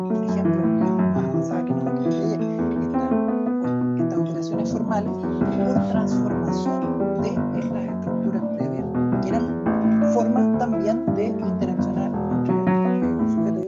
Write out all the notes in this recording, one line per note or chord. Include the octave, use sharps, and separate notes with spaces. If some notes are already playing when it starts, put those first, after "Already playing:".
Already playing: F#3
A3
F#2
E3
A2
F#3
F#2
C3
E3
B3
C3
B3
E3
E3
A3
E2
E2
C4
A3
B3
B3
B2
B2
E3
E3
E3
F#1
G1
F#2
F#3
E2
C2
G3
G2
G1
B2
E2
F#3
C4
E2
G3
G1
G1
F#1
F#1
F#2
F#1
A2
D4
C3
E1
B2
C2
E2
E2
A1
A2
D4
A2
A3
D2
E4
E4
G2
A3
F#2
G1
G1
G1
E1
B2
F#3
F#3
B3
E2
A2
E3